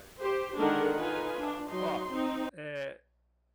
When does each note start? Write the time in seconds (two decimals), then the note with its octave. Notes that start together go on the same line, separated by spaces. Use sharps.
0.18 G4 C5
0.57 D3 D#3 G#3 D4 A#4 F#5
0.96 D#4 F4 B4 G#5
1.38 D4
1.69 F#3 D#4 C6
2.11 C4 D#4